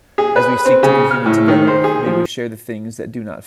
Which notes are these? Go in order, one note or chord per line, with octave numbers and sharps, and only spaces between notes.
G#4
B4
C4
C#3
F6
A2
D#3
C5
G#4
F3